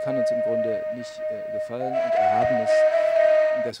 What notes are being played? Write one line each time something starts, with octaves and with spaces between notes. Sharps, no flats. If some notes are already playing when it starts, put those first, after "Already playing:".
Already playing: D#5
F#5
E5
E5
F#5
D#5
D#5
E5
D#5